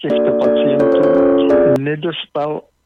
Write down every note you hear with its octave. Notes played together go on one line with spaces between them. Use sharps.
A#3 D4 F#4 A4 D5
A#3 D4 F#4 A4 D5
C#4 F4 A4 C#5
C5
C#5
C#4 F4 A4
C4 F4 G#4 D5